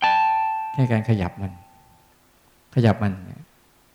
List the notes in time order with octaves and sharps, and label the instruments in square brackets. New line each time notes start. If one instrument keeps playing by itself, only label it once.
[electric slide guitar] G5 A5